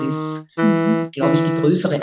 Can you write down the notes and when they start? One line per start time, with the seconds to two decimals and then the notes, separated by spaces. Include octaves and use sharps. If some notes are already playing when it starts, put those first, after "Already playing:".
Already playing: D#3
0.58 E3
1.22 E3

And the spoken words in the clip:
ist, mhm. glaube ich, die größere